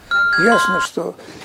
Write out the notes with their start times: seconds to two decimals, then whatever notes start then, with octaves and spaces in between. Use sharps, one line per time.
0.11 F6
0.33 G#6
0.52 C6